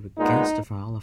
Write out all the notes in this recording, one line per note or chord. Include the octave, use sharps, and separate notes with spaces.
A#2 G#3 B3 D#4